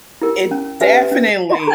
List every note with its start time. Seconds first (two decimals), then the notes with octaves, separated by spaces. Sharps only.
0.21 E4 G4 A#4
0.51 C#4
0.81 G4 B4 E5 G#5
1.11 C#4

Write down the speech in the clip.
It definitely